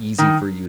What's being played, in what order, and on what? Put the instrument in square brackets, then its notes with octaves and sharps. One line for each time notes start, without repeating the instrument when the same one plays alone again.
[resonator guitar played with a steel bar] D#3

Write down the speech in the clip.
easy for you